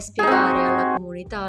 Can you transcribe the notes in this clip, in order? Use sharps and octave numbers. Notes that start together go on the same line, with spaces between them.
C4 D#4 F#4 G#4